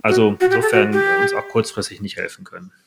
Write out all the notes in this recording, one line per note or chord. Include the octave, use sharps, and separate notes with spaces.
F#4
F#4
G4
A4
F#4
G4